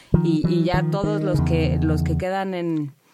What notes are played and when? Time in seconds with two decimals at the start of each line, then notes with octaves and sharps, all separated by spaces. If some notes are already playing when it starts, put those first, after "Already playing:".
0.14 D#3 F3
0.44 E3 F#3
0.74 D#3 F3
1.03 D#3
1.34 E2 C#3